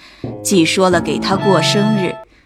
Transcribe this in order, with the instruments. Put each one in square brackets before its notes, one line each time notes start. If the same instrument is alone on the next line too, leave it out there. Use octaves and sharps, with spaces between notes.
[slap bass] G#2
A1 D#2 A2
[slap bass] C#3 E3 F#3 [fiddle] E5 A5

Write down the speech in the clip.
既说了给她过生日，